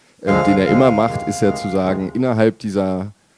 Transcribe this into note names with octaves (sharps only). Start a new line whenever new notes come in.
D2 D3 F3 G#3 F5
D2 D3 F3 G#3 F5
D2 C3 D#3 G#3
D2 C3 D#3 G#3
D2 C3 D#3 G#3